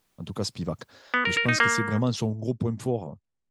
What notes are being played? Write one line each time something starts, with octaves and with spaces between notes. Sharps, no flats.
B3
A#4
A#4
D#4
A#3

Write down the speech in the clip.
en tout cas, Spivak. Mais je pense que c'est vraiment son gros point fort